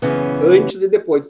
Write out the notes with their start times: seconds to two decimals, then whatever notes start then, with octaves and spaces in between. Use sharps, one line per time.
0.02 F#2 C#3 E3 B3 C#4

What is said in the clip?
antes e depois.